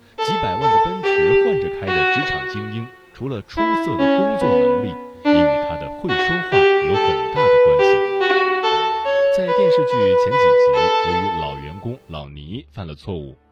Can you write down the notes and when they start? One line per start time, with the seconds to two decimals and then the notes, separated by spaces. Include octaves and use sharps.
0.19 A4
0.62 A4
1.04 G4
1.88 F#4
3.57 E4
3.99 C#4
4.41 B3
5.25 D4
6.09 F#4
6.52 G4
6.94 A4
7.36 B4
7.79 G4
8.21 F#4
8.63 A4
9.05 C#5
9.48 B4
9.90 B4
10.31 B4
10.74 A4